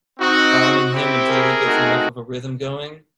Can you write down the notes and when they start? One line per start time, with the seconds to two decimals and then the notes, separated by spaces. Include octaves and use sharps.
0.20 C4 D#4 F#4
0.92 C4 E4 G4
1.28 G#4 A#4
1.63 A3 C4 D#4 F#4